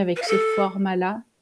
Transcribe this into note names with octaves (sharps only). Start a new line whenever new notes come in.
B4
F5
A4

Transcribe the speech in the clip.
avec ce format-là